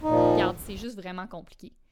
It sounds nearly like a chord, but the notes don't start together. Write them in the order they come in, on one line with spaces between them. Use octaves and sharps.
D#4 A#2 F3